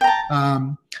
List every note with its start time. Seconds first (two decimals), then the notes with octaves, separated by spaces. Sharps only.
0.01 G5
0.04 A#5
0.07 A5